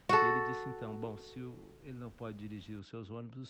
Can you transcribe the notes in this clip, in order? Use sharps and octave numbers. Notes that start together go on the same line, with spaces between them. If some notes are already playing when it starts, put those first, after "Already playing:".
F#4 A4